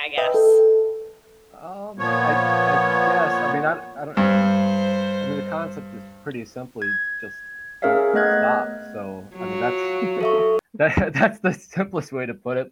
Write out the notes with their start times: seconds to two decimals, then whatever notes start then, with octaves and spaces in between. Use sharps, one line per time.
0.18 B4 D#5 E5 G5
0.34 A4
1.98 A#2 F3 B3 C#5
4.17 G2 C5
6.82 G#6
7.82 C#4 G#4 A#4 C#5 E5 F5
8.14 A3 B3 D#5 F#6 G#6
9.36 F#3 F4 F#4
10.21 A4 E5 C#6